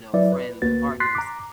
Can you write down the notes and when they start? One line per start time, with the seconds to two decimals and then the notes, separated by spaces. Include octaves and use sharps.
0.14 F#3 E4 B4 D5 E5
0.32 B4
0.62 D2 A#3 F#4 B4 A6
1.00 C6 F#6 A6 B6 C7
1.15 A#5 D6